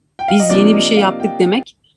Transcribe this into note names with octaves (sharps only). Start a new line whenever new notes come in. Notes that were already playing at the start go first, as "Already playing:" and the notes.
G5
F5
D#5
C3 F3 A#3 D4 D5
D#5
F5
G5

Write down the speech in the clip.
biz yeni bir şey yaptık demek